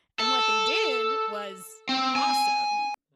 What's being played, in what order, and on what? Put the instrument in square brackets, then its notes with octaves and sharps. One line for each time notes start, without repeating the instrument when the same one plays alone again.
[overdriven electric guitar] A4
C4
G#5